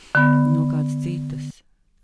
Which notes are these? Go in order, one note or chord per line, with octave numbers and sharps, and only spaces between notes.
D3 B3